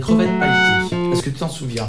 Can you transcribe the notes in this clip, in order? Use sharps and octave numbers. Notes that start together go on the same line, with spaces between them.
A3
F#3
F#5
F3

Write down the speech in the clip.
crevettes pailletées. Est-ce que tu t'en souviens?